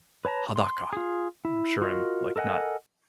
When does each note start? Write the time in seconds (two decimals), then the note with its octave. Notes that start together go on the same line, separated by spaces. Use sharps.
0.25 B4 C#5 A5 A#5
0.56 C6
0.93 F4 G#4
1.45 E4
1.82 F4 F#4 A#4 D#5
2.36 A4 A#4 D#5 F#5 G#5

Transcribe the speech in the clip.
hadaka. I'm sure I'm like not